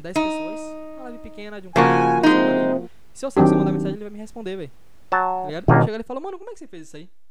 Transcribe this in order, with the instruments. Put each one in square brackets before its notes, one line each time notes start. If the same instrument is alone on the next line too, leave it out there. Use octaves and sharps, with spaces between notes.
[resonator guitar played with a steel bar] D#4
[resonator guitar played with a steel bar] C#3 [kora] F3 A#3 F#4 [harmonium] G#5
[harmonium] C3 [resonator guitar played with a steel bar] G#3 D#4
[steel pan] D#3 F#3 C4 D4 G4
[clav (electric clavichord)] F#3 A5
[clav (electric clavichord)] G1 C#2 A#3 [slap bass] B2 D#3